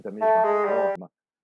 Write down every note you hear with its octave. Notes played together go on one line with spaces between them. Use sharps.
A3
G#3
G3